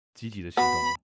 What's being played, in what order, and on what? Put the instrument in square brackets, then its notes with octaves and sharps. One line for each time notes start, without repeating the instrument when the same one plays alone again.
[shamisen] B3 F#4 [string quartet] B5